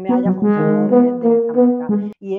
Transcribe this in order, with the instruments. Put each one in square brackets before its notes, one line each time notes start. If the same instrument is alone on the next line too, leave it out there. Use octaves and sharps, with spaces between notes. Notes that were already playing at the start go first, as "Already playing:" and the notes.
[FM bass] B3
F#3
G#3
[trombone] D#3
B3
A#3
B3
[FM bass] G#3